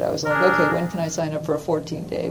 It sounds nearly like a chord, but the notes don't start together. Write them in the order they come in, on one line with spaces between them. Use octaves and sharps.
A#4 D4 G#4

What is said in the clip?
I was like, okay, when can I sign up for a 14 day?